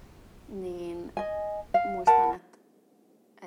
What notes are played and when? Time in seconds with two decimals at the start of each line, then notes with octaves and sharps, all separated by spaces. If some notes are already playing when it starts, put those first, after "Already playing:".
1.17 D#5 G#5
1.74 F5
2.07 A#4 F#5 A5 B5